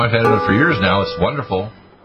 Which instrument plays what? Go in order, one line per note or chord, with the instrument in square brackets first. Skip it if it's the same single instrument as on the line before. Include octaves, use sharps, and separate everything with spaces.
[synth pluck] C4 G#4 A4 [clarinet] B4 [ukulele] G#5 [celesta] D6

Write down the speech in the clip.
I've had it for years now. It's wonderful.